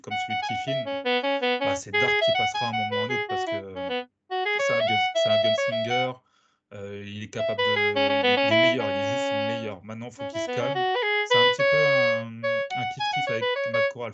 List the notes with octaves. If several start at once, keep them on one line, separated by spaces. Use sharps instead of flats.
F#5
F#5
G#5
F#5
E5
C#4
B3
C#4
B3
C#4
G#4
G#4
E5
F#5
G#5
F#5
B4
G#4
F#4
E4
C#4
B3
F#4
G#4
C#5
E5
F#5
E5
E5
E5
C#5
E5
F#5
E5
B4
G#4
C#4
C#4
B3
C#4
E4
C#4
C#4
E4
B3
C#4
F#4
B4
G#4
B4
C#5
C#5
F#5
G#5
F#5
C#5
B4
C#5
C#5